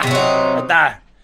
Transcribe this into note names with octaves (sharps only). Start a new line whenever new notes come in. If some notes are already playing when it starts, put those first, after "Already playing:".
C3 F#3 C4 D#4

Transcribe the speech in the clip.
Ahí está.